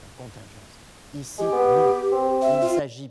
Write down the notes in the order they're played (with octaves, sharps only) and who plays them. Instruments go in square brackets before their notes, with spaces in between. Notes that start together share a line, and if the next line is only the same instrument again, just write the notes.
[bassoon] G#3 [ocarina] G4
[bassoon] B3
C4
[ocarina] E5
F4